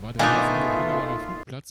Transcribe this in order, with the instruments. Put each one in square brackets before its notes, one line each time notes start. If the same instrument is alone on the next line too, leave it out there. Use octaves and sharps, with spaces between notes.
[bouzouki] B2 A3 G#5 [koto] A#3 D4 D#4 [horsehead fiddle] F4